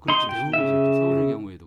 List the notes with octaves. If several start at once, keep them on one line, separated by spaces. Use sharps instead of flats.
D#4 C6
G5
C#3 E5